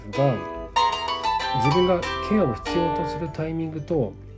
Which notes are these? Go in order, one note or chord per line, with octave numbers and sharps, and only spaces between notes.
B3 E4 G#4
B3 E4 G#4 A#5 C6
A#5 C6
B5 C#6
A5 B5
C4 E4 G4 A5 B5
D6
B5 C#6
C4 E4 G4 C6 D6
A#3 D4 F4 G#4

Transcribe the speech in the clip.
が自分がケアを必要とするタイミングと